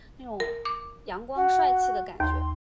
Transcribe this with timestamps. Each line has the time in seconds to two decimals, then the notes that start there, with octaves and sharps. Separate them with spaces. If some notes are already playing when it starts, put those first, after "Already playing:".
0.40 A#4
0.65 D6
1.35 F#4
2.20 D#2 C6